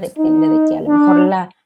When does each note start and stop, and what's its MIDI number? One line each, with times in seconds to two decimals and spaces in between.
0.17 0.77 63
0.87 1.23 62